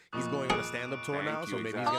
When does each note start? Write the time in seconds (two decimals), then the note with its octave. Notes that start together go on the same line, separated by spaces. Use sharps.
0.13 F2 A#2 D#5 C#6 D#6 F#6
0.50 G#4 D6 F#6 D7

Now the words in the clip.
He's going on a stand up tour Thank now, you, so maybe exactly.